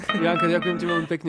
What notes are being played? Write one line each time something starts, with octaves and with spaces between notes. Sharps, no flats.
E3 A3 C4 D#5
E5
D#5
D5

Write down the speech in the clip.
Janka, ďakujem ti veľmi pekne.